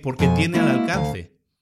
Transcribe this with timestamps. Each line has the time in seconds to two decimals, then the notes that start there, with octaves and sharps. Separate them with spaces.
0.19 F2 B2 G#4 G#5
0.54 G#3 A#3 E4 F#4
0.93 D2 F5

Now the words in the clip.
Porque tiene al alcance